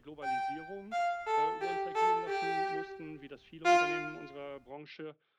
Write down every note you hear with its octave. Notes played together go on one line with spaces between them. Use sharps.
G5
F5
A4
G4
A4
G4
F4